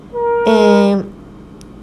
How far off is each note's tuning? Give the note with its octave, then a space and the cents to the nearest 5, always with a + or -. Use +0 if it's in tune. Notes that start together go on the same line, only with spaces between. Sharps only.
A#4 +20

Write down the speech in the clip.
eh,